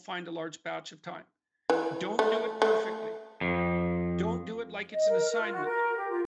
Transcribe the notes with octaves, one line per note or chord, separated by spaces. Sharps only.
E3
A3
A3
F2
D#5
A#4
F6
F4
F#4
A#4
G4
F4